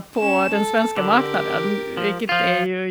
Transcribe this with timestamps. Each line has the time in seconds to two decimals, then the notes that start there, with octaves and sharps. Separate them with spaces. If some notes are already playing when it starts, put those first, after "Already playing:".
0.18 C#4 E7
0.53 A4
0.97 D3 G4 A#4
1.97 F3
2.29 F3 F4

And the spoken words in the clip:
på den svenska marknaden, vilket är ju